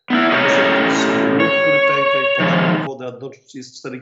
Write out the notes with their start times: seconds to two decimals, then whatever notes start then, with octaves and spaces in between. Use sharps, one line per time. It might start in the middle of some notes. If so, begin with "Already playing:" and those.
0.10 B3 D#4 E4
0.31 A2 C#4 G4 A#4 C#5 D#5
1.40 C#5
2.40 D#3 F3 G#3